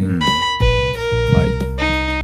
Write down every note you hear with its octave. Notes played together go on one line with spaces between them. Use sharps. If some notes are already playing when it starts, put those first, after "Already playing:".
B5
B4
A#4
D#4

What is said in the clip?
うんはい。